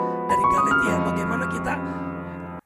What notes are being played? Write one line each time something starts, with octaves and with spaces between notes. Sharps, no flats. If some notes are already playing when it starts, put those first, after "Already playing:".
Already playing: F3 G#3 B3 F#4 B4 B5
B5
C#6
D#6
F6
F2 F3 G#3